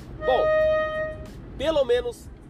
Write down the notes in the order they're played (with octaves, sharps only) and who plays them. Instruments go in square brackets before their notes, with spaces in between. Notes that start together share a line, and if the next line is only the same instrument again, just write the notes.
[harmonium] D#5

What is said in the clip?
Bom, pelo menos